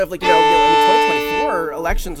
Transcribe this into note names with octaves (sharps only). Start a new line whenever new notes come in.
D4 A4